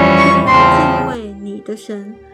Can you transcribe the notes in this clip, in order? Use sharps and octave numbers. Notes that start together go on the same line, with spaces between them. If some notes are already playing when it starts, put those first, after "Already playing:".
Already playing: F2 E3 G3 C#4
C#6
E2 C#3 F3 C4 C6